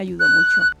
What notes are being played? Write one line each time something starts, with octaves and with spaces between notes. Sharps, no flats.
F#6